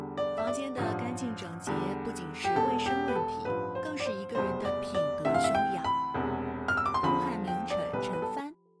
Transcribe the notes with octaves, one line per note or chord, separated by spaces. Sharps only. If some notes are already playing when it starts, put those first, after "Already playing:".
Already playing: E2 D3 G3
D5
E5
D5
A1 G2 F3
E2 D3 G3
G4
E1 E2 B2 A4
G4
B4
A4
A1 G2 F3 B4
C5
D5
C5
F1 E2 B2 G3 C5
D5
D5
D2 C3 E3 E5
F5
E5
G5
B5
E1 E2 C3
F6
E6
D6
C6
E2 D3 F3 B5
G5
D5
B1 B2 G3 B4
B4
A4